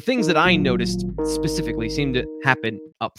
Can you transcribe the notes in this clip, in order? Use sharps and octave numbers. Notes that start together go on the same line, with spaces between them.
D#4 A#4
G#1 A#2 F#3 F4
D#4 A#4